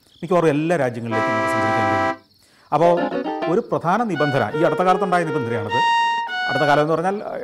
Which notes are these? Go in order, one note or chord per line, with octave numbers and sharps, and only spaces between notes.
C4 E4 G4
G4 D#5
G#3 C4 D4 E4 F4
B3 C#4 F4 F#4
D#4 G4 A4
F4 E5 G5
F#5
A#4
G#4
A#4
A#5
F#5